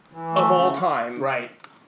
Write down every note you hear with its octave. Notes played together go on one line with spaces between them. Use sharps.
E3
A3
C#3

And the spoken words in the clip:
of all time, Right.